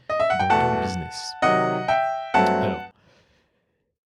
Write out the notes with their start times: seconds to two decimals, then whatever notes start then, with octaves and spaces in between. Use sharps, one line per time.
0.10 D#5
0.20 E5
0.30 F#5
0.39 G5
0.49 E2 B2 A3 F#5 A5
1.42 C3 D#3 F#3 D#5 F#5
1.88 E5 G5
2.34 G2 F#3 A3 C4 F#5 A5